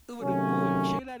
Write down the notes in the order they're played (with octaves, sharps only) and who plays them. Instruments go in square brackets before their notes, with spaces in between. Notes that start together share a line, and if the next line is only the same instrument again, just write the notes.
[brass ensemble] C3 D#3 F#3 A3 C#4